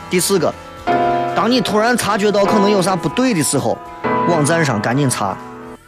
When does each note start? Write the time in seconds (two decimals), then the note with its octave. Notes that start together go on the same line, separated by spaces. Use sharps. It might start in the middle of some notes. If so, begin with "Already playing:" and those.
Already playing: F2 E3
0.87 C3 G#3 B3 F4
2.45 F3 B3 E4 G#4
4.04 E2 B2 A3 E4 B4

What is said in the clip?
第四个，当你突然察觉到可能有啥不对的时候，网站上赶紧查，